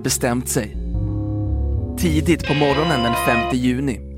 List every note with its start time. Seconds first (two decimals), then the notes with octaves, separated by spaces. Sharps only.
0.74 A#1
0.94 G#2
1.46 C#2
1.77 E2
2.44 C5 G#5
2.75 F4 B5
3.14 D#5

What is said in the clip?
bestämt sig. Tidigt på morgonen den 5 juni